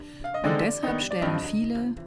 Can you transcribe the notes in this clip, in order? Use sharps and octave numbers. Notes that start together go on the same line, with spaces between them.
F5
D#5
D3 G#3 C4 D#4 D5
D#3 B3 D#4
D5
G2 F3 C4 D#5